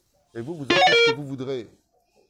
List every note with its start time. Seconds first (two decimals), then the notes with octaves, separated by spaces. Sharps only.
0.71 F4
0.76 C#5
0.81 F#5
0.87 D5
0.92 A#4